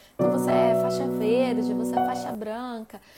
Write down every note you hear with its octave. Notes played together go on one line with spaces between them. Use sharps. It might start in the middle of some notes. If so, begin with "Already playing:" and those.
B2 F#3 B3 D4 D5
E5
F#5